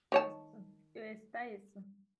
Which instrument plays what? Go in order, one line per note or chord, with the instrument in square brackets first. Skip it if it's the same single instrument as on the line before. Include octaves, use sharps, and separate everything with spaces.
[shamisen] D#3 C#5 A5